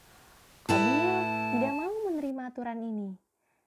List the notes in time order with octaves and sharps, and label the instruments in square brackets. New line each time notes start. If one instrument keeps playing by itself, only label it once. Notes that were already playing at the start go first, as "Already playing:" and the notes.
[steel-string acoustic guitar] A2 E4 B4 [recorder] A5